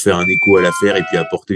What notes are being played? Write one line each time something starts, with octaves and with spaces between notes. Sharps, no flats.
D7
C6 F6
E5 F#5